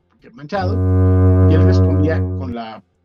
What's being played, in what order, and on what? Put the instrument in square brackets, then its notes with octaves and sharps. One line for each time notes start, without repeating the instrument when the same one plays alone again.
[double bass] F#2